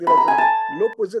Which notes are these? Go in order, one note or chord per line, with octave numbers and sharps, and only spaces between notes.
B5
A#5
G#5
A5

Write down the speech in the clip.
L'opposé